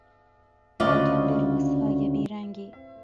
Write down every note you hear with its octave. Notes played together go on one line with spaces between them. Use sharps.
D2 C#3 F4 D5 D#5